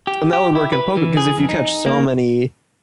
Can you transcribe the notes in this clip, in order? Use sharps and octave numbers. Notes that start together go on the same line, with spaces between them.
G4
G4
E4
B4
E3
G#4
F2
D#4
A#3